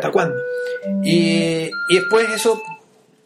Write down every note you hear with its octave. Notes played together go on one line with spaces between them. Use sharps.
B4
G3
F6
A5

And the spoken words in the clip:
¿Hasta cuándo? Y, y después eso